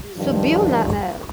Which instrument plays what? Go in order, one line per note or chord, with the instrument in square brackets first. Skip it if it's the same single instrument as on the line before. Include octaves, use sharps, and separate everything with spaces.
[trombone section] G2 D#3 F3